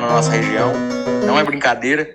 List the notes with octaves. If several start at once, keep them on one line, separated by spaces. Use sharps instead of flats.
D#3
C4
C4
B2
B2
C#4
B2
G#3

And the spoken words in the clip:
na nossa região, não é brincadeira.